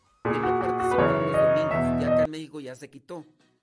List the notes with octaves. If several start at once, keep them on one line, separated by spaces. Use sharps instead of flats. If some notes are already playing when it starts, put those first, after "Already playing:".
A#2 G#4
F#4
F#4
F#4
B4
F#2 C#3 E3 C#5
D#5
E2 B2 E5
D#5